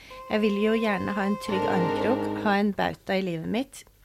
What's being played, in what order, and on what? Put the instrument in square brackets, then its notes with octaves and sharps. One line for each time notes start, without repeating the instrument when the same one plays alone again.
[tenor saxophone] C5
[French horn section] G#2 [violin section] C4 A4 A#4 [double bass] D4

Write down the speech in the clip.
Jeg vil jo gjerne ha en trygg armkrok, ha en bauta i livet mitt.